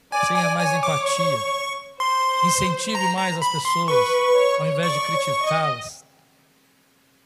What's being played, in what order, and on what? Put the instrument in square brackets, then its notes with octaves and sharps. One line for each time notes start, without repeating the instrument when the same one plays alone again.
[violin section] D5 [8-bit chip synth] G#5
[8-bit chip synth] G#5
[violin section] C#5 [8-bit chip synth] G#5
[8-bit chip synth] D6
C#6
[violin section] C5 [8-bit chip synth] C6
[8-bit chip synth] A#5
A#5
B5
C6
[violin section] B4 [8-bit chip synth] C#6
[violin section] C#5
[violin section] D5 [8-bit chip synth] C#6
[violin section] C#5
D#5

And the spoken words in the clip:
tenha mais empatia, incentive mais as pessoas, ao invés de criticá-las.